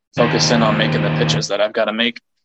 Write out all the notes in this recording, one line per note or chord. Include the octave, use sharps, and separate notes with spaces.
D#2 F3